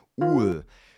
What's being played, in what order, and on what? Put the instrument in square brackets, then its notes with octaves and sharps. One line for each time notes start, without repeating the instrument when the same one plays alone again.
[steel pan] F4